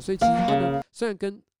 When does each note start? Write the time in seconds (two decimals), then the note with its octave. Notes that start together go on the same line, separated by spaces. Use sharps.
0.21 A#3 F5
0.48 C#3